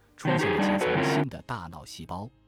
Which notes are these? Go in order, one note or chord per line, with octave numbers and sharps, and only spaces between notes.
D#3 F#3 C5
D#4 G4 G#4
G3 D4 D#4
F#4 A4 B4
D3 C4 C#4 E4 F4 A#4